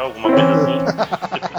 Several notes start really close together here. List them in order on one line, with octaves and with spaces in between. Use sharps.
E4 C4 C#4 E3